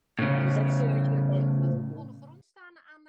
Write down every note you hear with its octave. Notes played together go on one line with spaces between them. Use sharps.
A2 C#3